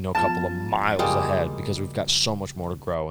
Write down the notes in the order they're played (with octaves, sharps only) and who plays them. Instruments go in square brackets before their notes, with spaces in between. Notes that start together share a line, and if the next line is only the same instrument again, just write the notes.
[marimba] F3 B3 F4 [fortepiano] A5
[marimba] F#2 C#3 [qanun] G3 G#3 A#3